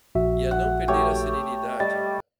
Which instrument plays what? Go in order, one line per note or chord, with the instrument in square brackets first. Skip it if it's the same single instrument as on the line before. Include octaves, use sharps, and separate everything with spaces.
[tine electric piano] A#1 F#4 E5
[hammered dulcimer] F#5
A3 G4 C#5
[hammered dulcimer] G3 [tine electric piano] D#5 A6